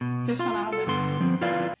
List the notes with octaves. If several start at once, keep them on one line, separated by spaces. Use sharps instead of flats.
B2
F4 F5 C6
A4
G2 D3 B3 C6
F3 C4
E4 F4 B4 D5 F5